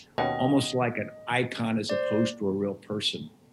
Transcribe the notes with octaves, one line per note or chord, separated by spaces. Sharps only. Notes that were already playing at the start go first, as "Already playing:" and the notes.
D#2 B2 C#4 D#5 F#5 G5
C5 D5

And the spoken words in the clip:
almost like an icon as opposed to a real person.